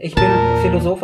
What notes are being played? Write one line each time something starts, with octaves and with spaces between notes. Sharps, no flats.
E2 A#2 A#4 A5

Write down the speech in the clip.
Ich bin ja. Philosoph.